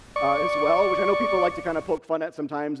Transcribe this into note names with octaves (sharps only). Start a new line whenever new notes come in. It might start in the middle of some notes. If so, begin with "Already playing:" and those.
D5 C#6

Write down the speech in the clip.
uh, as well, which I know people like to kind of poke fun at sometimes